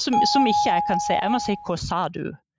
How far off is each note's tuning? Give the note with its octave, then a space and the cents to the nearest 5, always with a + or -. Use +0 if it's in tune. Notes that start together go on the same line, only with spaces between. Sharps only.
G#5 +0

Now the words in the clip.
Som, som ikke jeg kan si. Jeg må si 'hva sa du'?